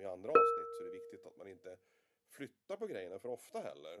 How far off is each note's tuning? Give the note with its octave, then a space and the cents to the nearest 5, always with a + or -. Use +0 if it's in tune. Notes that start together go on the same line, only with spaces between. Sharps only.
A#4 +0